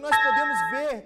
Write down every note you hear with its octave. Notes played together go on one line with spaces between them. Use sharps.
A5 E6 G#6 A#6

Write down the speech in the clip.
nós podemos ver,